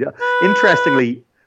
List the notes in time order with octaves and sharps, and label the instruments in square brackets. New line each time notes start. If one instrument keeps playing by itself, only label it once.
[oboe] B4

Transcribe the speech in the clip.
To, interestingly,